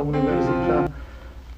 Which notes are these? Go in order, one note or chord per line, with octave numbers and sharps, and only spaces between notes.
C4
F3
F4
F3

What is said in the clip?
univerzita